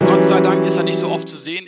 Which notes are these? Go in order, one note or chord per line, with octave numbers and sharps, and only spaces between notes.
E3 F#3 G3 C#4